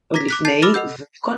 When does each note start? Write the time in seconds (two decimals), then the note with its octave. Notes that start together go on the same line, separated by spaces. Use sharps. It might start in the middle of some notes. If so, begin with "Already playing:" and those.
0.14 A#5 D6 G#6 A#6 B6
0.29 D6 F#6 B6
0.45 A5 G6 A6 C7
0.62 B5 D6 E6 F6 A6 A#6
0.74 A4 D#5 F#5 E6 G6